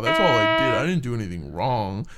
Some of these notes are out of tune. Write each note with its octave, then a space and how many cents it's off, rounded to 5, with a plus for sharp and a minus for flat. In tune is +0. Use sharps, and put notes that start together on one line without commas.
E4 -35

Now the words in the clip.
That's all I did. I didn't do anything wrong.